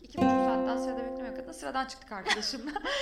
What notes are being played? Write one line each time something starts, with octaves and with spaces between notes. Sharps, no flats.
C4 F4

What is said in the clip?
iki buçuk saat daha sırada beklemek adına sıradan çıktık arkadaşımla.